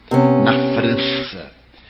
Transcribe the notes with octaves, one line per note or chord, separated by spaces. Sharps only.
C3 B3 C#4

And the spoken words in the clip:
na França,